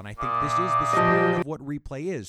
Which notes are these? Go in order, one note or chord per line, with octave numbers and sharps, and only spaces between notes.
A#2 E5 D6 D#6
F3 G4 D#5